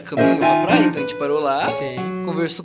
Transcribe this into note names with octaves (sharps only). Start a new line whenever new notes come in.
C#4 G#4 A#4 C5 D#5 E5
D#3 D#4 F4 E5 G5 G#5
F3 G3 D4 D#4
B4
G#4 C#5
F#3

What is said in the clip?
caminho pra praia, então a gente parou lá, Sim. conversou